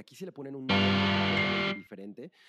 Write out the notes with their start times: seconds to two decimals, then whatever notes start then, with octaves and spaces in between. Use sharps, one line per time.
0.69 G2 G3 F4
1.37 C7